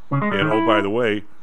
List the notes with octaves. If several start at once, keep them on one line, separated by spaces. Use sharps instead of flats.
C#3
G#3
G3
D#3
E4